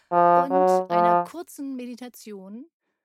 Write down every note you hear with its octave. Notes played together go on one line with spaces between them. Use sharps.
F3
F#3
F3